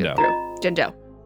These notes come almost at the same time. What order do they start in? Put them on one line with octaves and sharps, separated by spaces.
A#5 F4 D#5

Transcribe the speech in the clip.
Jin'do. through. Jin'do.